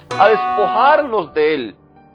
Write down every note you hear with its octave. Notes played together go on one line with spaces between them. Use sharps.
B3 F#4